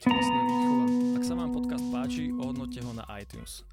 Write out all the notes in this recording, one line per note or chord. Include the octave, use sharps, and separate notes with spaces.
B3 A#5